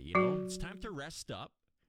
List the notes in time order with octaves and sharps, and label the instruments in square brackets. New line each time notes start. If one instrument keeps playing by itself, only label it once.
[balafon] F#3 F#4